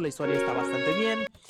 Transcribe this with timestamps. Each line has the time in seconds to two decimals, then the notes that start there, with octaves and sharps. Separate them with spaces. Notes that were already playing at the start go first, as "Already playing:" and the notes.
0.21 C#4 F#4 A#4 C#5
0.68 C#5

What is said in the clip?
La historia está bastante bien,